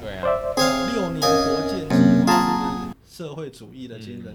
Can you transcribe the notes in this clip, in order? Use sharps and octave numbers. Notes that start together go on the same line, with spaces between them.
C5 D5 E5
C4 G#4 C#5 F5
F#2 A#4 D#5 F5 G#5
F#2 C3 F#3 A#3 C4
F4 G#4 F#5 A5 A#5